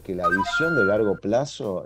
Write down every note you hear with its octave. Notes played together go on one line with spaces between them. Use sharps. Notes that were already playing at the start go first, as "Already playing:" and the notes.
D#6
G6
B5
F5
F6